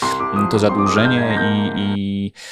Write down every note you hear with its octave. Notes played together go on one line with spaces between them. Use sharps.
C2 C6
C2 D6
F3 D#6
G2
C4 C6
D6
G#3 D#6
F6
G#2 G6
G#6
G#2
A#6
A#3 G6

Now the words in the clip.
to zadłużenie i, i